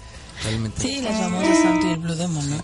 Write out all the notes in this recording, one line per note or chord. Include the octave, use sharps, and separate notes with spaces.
A3
D#4 E4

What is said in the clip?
Realmente Sí, las famosas Santo y el Blue Demon, ¿no?